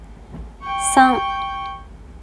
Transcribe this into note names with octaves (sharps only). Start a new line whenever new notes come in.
G5 C#6